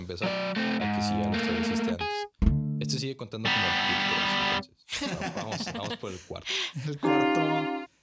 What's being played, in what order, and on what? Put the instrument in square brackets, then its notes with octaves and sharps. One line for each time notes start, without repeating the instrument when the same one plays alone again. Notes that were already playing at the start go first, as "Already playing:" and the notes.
[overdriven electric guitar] F#3 D5
A3 C4
G#2
A3 A#3
G#4
[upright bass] D3 A3
[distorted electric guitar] G3 B3
[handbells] C#4 D#4 G4 [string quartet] F4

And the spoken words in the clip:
empezar, a que si ya lo estableciste antes. Este sigue contando como el tip 3, entonces. Vamos, vamos por el cuarto. El cuarto,